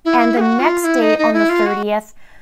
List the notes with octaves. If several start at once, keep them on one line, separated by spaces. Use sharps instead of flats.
E4
G#4
F#4
F4
F4
E4
D#4
D#4
E4
F4
F#4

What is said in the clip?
And the next day, on the 30th,